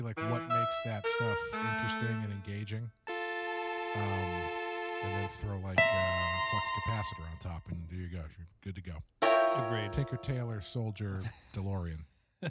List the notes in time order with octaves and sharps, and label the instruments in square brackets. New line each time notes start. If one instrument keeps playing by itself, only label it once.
[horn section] E3
E5
A#4
A3
[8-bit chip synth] F4 A4 A5
[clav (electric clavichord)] E5 [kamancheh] A#5 C6
[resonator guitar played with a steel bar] E4 F4 A#4 C#5 G5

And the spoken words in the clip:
like what makes that stuff interesting and engaging. Um, and then throw like uh, flux capacitor on top, and there you go. You're good to go. Agreed. Tinker Tailor Soldier DeLorean.